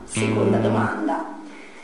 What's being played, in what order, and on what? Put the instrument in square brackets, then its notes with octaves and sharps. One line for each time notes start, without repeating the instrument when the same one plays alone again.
[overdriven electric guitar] A2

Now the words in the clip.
Seconda domanda.